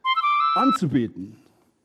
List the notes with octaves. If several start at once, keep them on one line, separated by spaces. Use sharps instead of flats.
C6
E6
D6
E6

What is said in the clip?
anzubeten,